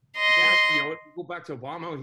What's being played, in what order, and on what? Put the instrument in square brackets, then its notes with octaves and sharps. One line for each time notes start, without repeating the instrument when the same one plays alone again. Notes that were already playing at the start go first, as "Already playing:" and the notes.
[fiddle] D#5 C6